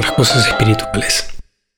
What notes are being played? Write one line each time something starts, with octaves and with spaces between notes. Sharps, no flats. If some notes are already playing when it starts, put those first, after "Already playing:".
Already playing: G#3 C4 D#4
E5
F5
G#3 C4 E5